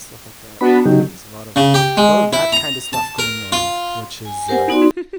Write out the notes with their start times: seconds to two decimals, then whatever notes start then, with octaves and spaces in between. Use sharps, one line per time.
0.61 B3 D4 F#4 B5
0.85 C#3 F#3 D#4 G4
1.56 C#3
1.74 G4
1.97 G#3
2.33 E4
2.52 A#5
2.93 A5
3.19 A#4
3.52 F4
4.25 G#5
4.48 G4 A#4 C5 F#5 G#5
4.69 B3 D#4 F#4 D5 C6